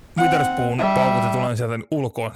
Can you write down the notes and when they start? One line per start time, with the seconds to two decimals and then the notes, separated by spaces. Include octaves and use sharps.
0.17 C4 F#5
0.78 G3 E5